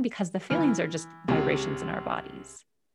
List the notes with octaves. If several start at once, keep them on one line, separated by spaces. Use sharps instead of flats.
E3 F6
C#2 C3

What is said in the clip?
because the feelings are just vibrations in our bodies.